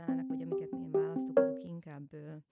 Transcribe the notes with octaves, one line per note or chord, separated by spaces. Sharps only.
C4
C4
G4
C4
G4
C4
C4 A#4 C#5